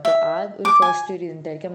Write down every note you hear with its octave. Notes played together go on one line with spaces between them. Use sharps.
E5
D6
G#5